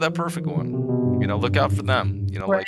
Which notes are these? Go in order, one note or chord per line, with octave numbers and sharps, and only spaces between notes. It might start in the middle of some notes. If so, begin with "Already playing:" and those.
Already playing: E3
F3
D#3
D3
B2
C3
B2
G2
G2
F#2
G#2